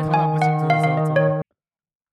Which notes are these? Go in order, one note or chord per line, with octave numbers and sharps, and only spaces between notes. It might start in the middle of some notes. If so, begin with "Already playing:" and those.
Already playing: D#3
G#5
F#5
F5
F5
D#5
C#5